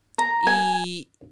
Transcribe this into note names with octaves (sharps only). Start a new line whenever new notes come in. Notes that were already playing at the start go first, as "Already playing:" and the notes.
A#5
G#5